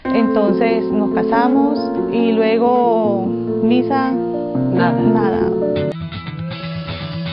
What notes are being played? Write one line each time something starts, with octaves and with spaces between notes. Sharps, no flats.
C4
A3
F#3
F#3
C4
A3
C#4
A#3
F4
F#3
C#4
A#3
A3
F3
A#2
A#2
A3
F3
A#3
F3
D4
C3
A#3
F3
A3
F#3
D4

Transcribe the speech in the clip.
Entonces nos casamos y luego misa. Nada. Nada.